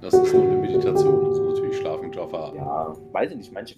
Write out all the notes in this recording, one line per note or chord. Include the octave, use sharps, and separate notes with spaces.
F#4
F#4
F#4
G4